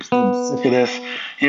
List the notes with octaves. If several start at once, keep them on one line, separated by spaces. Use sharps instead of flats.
B3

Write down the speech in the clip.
sick of this," you